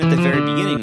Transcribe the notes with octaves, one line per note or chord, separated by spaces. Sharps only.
E3
F3
D3